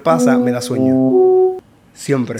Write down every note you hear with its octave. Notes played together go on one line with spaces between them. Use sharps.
B3
C3
F#4